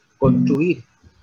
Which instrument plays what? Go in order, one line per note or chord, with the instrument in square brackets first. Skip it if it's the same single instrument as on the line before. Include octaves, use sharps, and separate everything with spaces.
[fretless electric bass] C#3 F#3 B3